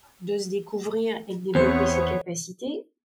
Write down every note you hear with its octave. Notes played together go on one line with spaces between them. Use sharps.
E2 B3 C4 G#4 C5 C#5 C#7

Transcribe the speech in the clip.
de se découvrir et de développer ses capacités.